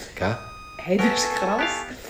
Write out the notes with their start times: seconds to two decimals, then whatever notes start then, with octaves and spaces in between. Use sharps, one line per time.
0.21 D#6
0.99 B3 A4 A#4 D#5 G#5 C#6
1.59 B3 D#4 G4 F5